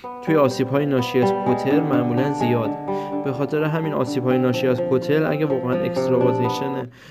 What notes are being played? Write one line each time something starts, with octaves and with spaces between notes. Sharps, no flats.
B3
G3
C5
F4
B3
G3
G#3
D3
D3
D4
G#3
D3
G3
D3
F4
D4
G3
D3
C4
F3
F3
F4
C4
F3
F3
C3
D4
B3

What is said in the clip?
توی آسیب های ناشی از کوتر معمولا زیاده به خاطر همین آسیب های ناشی از کوتر اگه واقعا اکستراوازیشن